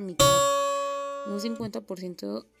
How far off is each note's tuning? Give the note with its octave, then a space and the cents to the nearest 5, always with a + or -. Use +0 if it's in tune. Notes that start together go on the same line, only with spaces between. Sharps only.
C#4 +20